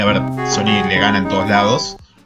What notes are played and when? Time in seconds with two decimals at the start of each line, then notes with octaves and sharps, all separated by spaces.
0.07 C3 D#4
0.37 F#4 G#4
0.52 G3
0.66 F#4 G#4
0.96 C#3 E4
1.24 D#4
1.38 G3
1.54 E4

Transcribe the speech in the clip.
a ver, Sony le gana en todos lados.